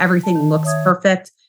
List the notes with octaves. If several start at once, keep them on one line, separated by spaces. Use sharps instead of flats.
A5
D#3
C#5 E5 D#6 G#6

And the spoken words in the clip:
everything looks perfect.